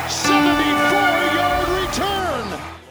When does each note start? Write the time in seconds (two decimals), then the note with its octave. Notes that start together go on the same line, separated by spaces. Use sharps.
0.24 D4 D5 F#5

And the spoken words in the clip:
74-yard return.